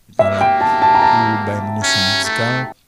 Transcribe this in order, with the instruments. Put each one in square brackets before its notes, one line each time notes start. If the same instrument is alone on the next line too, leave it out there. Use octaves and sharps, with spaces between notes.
[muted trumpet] A#3 [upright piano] E5
[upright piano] G5
A5
A5
A#5
A5
[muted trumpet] C#4
A3